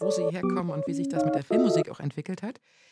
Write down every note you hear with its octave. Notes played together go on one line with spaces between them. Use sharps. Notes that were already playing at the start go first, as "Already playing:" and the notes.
A4 C#5 D5
F#3 B3 G4 D6
C#5
C#4
D#4 C#5 F5
F4 F#4 A4 D#5 E5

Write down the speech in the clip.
wo Sie herkommen und wie sich das mit der Filmmusik auch entwickelt hat.